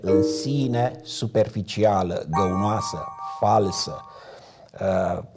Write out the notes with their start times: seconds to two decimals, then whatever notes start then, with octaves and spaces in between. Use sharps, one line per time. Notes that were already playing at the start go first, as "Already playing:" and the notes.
0.07 D#4 E4 G4 G#4 A#4 D5
2.33 G5 A#5 C#6 D6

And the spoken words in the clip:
în sine superficială, găunoasă, falsă. Uh,